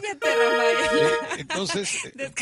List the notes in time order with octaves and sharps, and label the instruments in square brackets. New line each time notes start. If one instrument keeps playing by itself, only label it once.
[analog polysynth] A#4 D#5 G#6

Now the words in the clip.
cállate, Rafael. entonces,